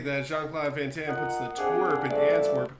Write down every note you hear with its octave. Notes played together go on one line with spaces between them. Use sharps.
F4 A#4 D#5 F#5
C4 D4 G4 G#4 F5 F#5
G2 F3 A3 D5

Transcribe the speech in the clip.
that Jean Claude Van Damme puts the twerp in Antwerp.